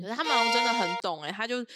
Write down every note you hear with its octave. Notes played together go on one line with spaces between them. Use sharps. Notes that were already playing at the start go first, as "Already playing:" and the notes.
A#4 F5